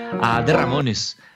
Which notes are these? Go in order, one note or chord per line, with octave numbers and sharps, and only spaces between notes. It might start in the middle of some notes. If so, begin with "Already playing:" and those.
Already playing: A#3 A#4
F#3
D#2
F3 B3 B4